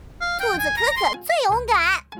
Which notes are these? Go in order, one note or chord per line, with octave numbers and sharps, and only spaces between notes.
F5
G5
G#5
A#5
A#5
C6